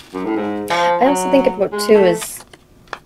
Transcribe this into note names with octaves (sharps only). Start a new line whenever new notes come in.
F#2
A2
G#2
F3
F#3
G#3
A3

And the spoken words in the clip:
I also think about too is